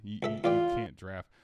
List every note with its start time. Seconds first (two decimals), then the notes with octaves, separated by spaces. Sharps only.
0.23 C#2 A4 E5
0.44 E2 F4 D5 G5